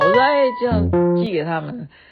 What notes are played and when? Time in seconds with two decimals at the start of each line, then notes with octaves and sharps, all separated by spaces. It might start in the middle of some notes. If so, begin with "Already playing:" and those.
0.01 C#5
0.14 B5
0.71 F2
0.93 F3